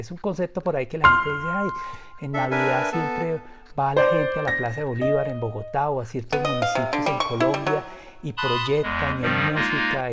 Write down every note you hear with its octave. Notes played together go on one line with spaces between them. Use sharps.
C6 F6
D4 A4 E5
D4 A#4 B4 E5 G#5
B3 A4 A5
C5 D5
A#6
D#5
B3
D#5
F5
C3
D3
G3
C#6
E4
G3
F#3
A5 B5 C6 D#6 F#6
E2 G#3
G2 D#3 F3 G3
G#3 A#3 D#4 F4